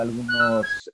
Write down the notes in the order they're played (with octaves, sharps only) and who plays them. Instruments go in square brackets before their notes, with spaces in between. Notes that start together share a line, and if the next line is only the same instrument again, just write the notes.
[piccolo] F#6
E6
G#6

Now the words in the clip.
algunas